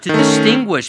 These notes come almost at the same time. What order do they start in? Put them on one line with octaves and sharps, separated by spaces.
D#3 A3 C#4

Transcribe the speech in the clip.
to distinguish